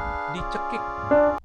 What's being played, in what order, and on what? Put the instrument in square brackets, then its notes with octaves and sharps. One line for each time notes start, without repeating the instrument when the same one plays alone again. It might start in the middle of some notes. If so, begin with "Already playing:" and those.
Already playing: [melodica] D4 G#4 B4 F5
C#4 F4 G#4 D5
[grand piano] D4